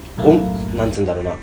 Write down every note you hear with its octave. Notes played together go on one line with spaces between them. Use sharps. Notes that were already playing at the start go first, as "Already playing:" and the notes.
B1 F#2 A2 A3 A#3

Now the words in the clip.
音なんつうんだろうな。